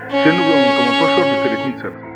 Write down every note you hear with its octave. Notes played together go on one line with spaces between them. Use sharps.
C#4 C#5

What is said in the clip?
سنه بيبقى من 18 ل 30 سنة.